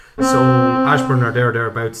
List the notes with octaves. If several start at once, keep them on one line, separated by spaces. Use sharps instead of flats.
C4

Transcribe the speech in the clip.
So Ashbourne are there thereabouts.